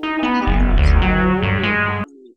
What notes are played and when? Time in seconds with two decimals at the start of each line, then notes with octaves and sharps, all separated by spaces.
0.03 D#4
0.23 B3
0.47 F#1
0.78 D2
1.02 F#3
1.42 G2
1.63 G#3